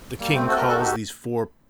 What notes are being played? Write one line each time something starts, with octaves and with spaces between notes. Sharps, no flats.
G3 A#3
A3 C4
F#4 A4
G4 A#4
F#4 A4
D#4 G4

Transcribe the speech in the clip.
the king calls these four